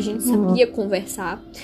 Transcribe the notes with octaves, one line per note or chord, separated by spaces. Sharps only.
B3
G#3
F#3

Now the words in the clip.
gente sabia conversar,